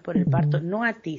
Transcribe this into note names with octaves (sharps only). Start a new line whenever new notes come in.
F3
C3
D3